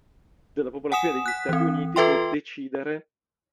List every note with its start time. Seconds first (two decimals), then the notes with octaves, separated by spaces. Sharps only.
0.92 F#5 G#5 D#6 E7
1.26 F#6 B6
1.49 E3 C4
1.96 F4 A4 B4 E5 G5 C6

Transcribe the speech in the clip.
della popolazione degli Stati Uniti può decidere